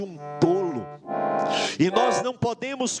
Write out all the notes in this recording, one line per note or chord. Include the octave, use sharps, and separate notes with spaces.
D3
D#3 G#3 A3 C4 C#4 F4
F4 F#4 B4 C#5 D5 G5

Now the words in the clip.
um tolo. E nós não podemos